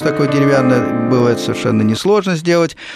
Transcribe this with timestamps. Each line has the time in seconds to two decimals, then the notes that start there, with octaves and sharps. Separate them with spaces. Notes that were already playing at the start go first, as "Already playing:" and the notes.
0.01 D3 D#4
0.27 D3 D4
0.53 G#3 C4
0.79 F3
1.05 D3